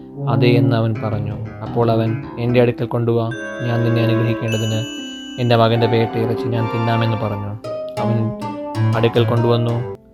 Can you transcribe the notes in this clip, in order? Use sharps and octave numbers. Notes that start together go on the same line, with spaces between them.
C#3
C3
F#1
D1
G#2
B1
B1
C#3
D2
A3
G#3 E4 C#5 G6
E7 F#7
C4 D4 G4 A4 F5 F#5
F#2 G3 G4 G#4
A#4 C5 F5 A5 D6 F6
D#5
G#3
D4
A2
F#2
A2
D#4
G2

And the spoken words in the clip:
അതെ എന്ന് അവൻ പറഞ്ഞു. അപ്പോൾ അവൻ എന്റെ അടുക്കൽ കൊണ്ടുപോവാ ഞാൻ നിന്നെ അനുഗ്രഹിക്കേണ്ടതിന് എന്റെ മകന്റെ വേട്ടയിറച്ചി ഞാൻ തിന്നാമെന്ന് പറഞ്ഞു. അവൻ അടുക്കൽ കൊണ്ടുവന്നു